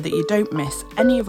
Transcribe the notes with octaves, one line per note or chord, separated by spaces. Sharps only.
A4
C6
C5